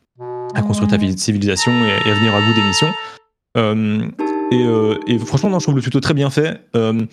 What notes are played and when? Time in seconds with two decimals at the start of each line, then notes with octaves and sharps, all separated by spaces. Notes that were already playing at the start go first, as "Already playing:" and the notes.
0.18 B2
0.53 G#3
0.76 G#3
1.58 A4 A#5
4.19 D4 D#4 G4 A#4 A5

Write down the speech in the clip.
à construire ta civilisation et, à venir à bout des missions. Et, et, franchement, non, je trouve le tuto très bien fait.